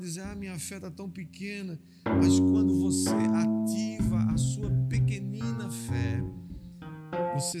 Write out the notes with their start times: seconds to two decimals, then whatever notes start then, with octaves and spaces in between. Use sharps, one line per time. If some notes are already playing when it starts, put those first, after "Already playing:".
0.24 F2
2.06 A2
2.12 F#2
3.06 A2
3.99 A2
4.31 C3
4.63 C3
4.93 C3
5.40 A#2
5.88 F#2
6.19 F3
6.50 F3
6.82 D#3
7.12 F3